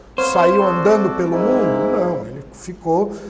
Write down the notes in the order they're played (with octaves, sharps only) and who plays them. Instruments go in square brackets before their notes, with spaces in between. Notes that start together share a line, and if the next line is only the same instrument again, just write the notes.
[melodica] B3 C#5 F5 [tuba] C4 [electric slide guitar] C5
[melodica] F#4 A4 D5
[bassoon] G#2 [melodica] A#3 E4